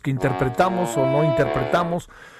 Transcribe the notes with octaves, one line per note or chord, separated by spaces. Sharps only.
F#2
A#2
E4
D2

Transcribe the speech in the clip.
que interpretamos o no interpretamos,